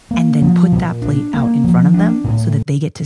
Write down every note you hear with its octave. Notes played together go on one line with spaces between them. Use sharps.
A#3
F3
A#2
D4
A#3
F3
D4
A2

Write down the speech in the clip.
and then put that plate out in front of them so that they get to